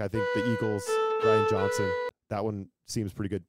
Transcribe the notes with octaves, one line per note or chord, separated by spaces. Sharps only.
B4
A4
A4
B4